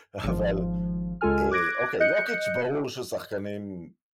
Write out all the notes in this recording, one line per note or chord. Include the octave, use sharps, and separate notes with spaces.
G#1 F3
C#2 G#3 F4 A4 G#5 F6
D6 F#6 G#6 A#6 D7
D#5 F#6 G6 C#7